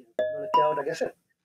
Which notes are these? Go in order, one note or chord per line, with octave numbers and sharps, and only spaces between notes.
D#5
B5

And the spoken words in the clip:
no les queda otra que hacer.